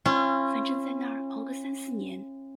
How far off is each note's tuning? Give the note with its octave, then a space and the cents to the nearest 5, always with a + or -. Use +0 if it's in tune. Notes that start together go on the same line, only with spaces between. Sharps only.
C#4 -35 F4 -40